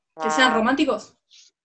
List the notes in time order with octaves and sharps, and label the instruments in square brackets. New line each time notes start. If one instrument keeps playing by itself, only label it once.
[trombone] D#3